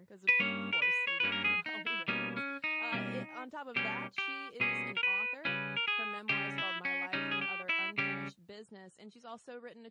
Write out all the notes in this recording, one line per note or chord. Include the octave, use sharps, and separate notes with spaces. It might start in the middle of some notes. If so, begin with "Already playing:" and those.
B4
G2 G3 A#3 C#4 C#5
A#4
B4
C#5
G2 G3 A#3 C#4 B4
A#4
G#4
D#4
E4
B2 G3 A#3 C#4 D#4
C#4
D#4
B2 G3 A#3 C#4
B2 G3 A#3 C#4 G4
G4
B2 G3 A#3 C#4 G#4
A#4
B4
C#3 G3 C#4 B4
A#4
G#4
C#3 G3 C#4 G4
E4
C#4
C#3 G3 C#4 D#4
G#4
G4
E4
C#3 G3 C#4 G4